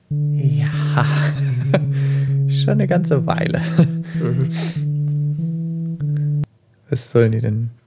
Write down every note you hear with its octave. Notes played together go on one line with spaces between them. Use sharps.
D3
D3
C#3
B2
C#3
D3
C#3
C#3
E3
E3
D3
E3
D3